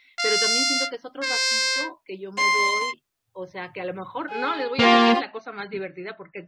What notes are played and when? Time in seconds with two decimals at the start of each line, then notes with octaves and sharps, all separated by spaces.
0.19 F5
1.23 C5
2.37 C6
4.29 G#4
4.79 A#3 F4 G4